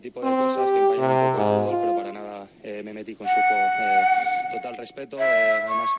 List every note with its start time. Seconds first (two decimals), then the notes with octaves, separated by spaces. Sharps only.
0.23 C4
0.56 G4
0.99 C3
1.36 G#2
1.69 F4
3.25 F#5
5.19 E5
5.68 C#6